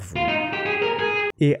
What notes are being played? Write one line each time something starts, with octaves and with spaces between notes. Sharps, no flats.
F4
D#4
G4
G#4
A#4
G#4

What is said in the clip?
vous. Et